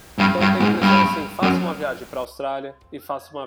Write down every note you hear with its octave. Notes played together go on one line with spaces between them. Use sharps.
G2
G2
G#2
G2
F#2